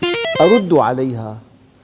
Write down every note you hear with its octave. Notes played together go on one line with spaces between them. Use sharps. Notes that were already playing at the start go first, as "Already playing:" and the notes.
F4
A#4
E5
C5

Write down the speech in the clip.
أرد عليها